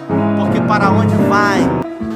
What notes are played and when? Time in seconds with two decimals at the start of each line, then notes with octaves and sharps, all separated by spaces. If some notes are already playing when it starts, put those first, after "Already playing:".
0.09 G#2 E3 G#3 C#4
0.45 C2 A#2 F3
0.82 G#2 F3 A3
1.19 B2 G3 A#3 D4
1.55 E2 C3 D#3 F#3 B3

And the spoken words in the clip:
porque para onde vai,